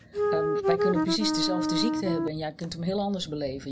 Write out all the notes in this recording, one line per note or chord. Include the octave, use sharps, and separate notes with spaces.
G#4
G4
G#4
D#4
E4
D#4
E4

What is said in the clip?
Ehm, wij kunnen precies dezelfde ziekte hebben en jij kunt hem heel anders beleven.